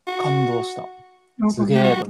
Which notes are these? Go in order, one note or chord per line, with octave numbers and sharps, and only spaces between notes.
F#4
G4
F#4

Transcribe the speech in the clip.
感動した。なすげえと。